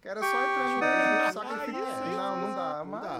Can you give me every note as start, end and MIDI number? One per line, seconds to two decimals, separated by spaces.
0.22 0.80 67
0.22 0.80 79
0.22 0.80 85
0.81 1.29 63
0.81 1.29 74
0.81 1.29 78
0.81 1.29 87
1.49 1.70 69
1.72 2.71 60